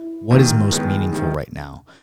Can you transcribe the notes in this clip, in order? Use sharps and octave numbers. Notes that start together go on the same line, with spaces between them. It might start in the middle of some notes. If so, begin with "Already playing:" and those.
Already playing: E4
F#2 D#3 G3 A#3
F#2 D#3 G#3 B3
C3 D#3 G3 D#4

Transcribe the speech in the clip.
what is most meaningful right now?